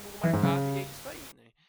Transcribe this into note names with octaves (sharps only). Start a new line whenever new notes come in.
E3
G#2
C#3